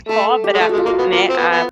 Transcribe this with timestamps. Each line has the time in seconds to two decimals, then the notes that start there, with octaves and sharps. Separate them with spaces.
0.09 A3 A4
0.44 G4
0.54 G#3
0.60 A3 G4
0.69 G#3 F#4
0.78 F4
0.85 A#3 F#4
0.99 B3
1.12 A#3 F4
1.29 C4
1.37 B3
1.52 B3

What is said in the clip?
cobra né, a,